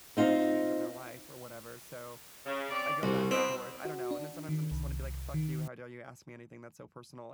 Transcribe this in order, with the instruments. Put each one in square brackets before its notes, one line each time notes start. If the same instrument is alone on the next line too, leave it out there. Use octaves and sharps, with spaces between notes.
[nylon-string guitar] C4 D#4 F4
[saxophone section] C#3
C4 C#5 D5
[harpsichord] C2 [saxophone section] C4 F#4
[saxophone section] B2 [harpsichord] C4
[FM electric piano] F#4
D4
D#3
C2
D#3